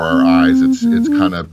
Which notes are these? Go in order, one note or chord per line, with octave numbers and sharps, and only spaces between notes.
C4
A#3
E4
D4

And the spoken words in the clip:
our eyes. It's it's kind of